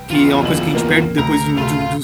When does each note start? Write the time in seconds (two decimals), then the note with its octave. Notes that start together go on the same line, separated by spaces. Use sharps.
0.11 E2 F4
0.43 F#1 F#7
0.75 A#3 A#4
1.18 D2 A#4
1.57 D2 A3 F4 C6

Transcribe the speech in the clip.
Que é uma coisa que a gente perde depois de um, de um- de um